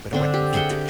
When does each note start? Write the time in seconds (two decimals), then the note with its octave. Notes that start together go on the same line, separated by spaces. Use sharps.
0.13 D3 C4 D4
0.34 G4
0.54 G#4 E5 F#5 G5
0.70 G4